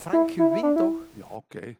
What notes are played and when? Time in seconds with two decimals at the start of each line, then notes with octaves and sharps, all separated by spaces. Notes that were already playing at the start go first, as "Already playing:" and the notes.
0.13 E4
0.39 E4
0.51 E4
0.63 D4
0.76 E4